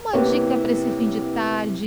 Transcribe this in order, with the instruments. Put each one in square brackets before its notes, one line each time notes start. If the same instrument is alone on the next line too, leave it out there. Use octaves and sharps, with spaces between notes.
[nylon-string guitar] C3 E3 [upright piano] A#3 B3 G4 [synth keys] C#5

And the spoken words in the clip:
uma dica para esse fim de tarde,